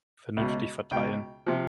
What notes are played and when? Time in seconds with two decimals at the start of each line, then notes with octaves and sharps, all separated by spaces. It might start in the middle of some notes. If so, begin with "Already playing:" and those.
0.37 C#2 B2
0.91 C#2 B2 G5
1.46 C3 F3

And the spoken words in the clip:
vernünftig verteilen.